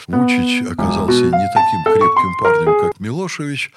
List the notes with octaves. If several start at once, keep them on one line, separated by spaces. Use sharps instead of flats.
B3
E1
B2
F5
A5
A4
C#6
C6
A#4
G#4